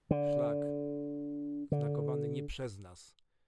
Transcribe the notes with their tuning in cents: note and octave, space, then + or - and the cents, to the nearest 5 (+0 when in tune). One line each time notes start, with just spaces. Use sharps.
D3 -20
D3 -20